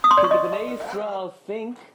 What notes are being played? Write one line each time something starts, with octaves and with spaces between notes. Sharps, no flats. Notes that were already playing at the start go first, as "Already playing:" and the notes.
D#6
C6
D5
C#6
D#5